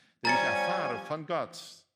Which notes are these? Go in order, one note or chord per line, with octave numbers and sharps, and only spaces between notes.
F3 G3 C#4 G#5 A#5 A6 C#7